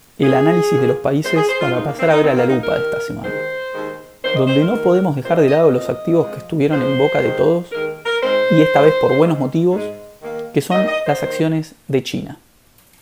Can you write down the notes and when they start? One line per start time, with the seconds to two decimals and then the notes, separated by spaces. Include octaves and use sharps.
0.23 F2 F3 A#3 G#4
0.73 F2 F3 A#3
1.23 F2 C3 G#3 C5
1.36 G#4
1.48 C5
1.61 F4
1.73 F2 C3 G#3 D#4
1.85 A#3
1.99 C4
2.11 D#4
2.24 D#2 D#3 A#3 C4
2.36 A#3
2.49 D#4
2.61 A#4
2.73 D#2 D#3 A#3
3.23 D#2 D#3 G#3 C5
3.73 D#2 D#3 G#3
4.23 D#2 D#3 A#3 C5
4.35 D#5
4.47 C5
4.60 A#4
4.72 D#2 D#3 A#3
5.23 F2 C3 F3 A#3 C5
5.35 D#5
5.48 D#5
5.60 D#5
5.73 F2 C3 F3 A#3
6.22 F2 F3 G#3
6.72 F2 F3 G#3 C5
7.22 D#2 D#3 G#3
7.72 D#2 D#3 G#3 A#4
8.06 A#4
8.22 G#2 G#3 C5
8.73 G#2 G#3
9.23 G#2 G#3
9.72 G#2 G#3
10.22 D#2 D#3 A#3
10.72 D#2 D#3 A#3 D#5
10.88 D#5
11.05 C5
11.22 D#3 A#3